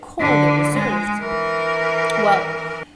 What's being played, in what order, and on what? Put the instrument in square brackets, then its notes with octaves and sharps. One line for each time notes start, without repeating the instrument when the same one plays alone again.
[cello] D3
G#3
E3 A#4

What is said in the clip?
cold or reserved. Well,